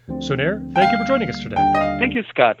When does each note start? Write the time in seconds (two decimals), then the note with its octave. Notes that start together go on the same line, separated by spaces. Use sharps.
0.08 D2 D3 F3 C4
0.76 G5
0.82 D2 D3 G3 A#3 F5
1.56 D#2 D3 G3 D4 G5
1.75 D#5
1.81 F5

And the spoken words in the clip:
Soner, thank you for joining us today. Thank you, Scott.